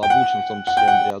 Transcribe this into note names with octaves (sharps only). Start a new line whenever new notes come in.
G5
F#5
F#5
G5
F#5